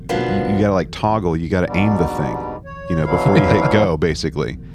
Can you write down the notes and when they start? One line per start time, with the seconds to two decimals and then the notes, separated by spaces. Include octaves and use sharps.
0.09 G#2 B2 F3 A#3 B3 D4
1.64 G#2 B2 D3 G3
2.65 C#5
3.04 B2 D3 E3 F#3 E4 F5